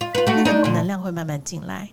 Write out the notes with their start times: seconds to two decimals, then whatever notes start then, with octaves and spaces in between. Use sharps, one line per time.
0.01 F4
0.15 F4 B4
0.27 A3 F#4
0.45 D4 D#4
0.64 A#2 D3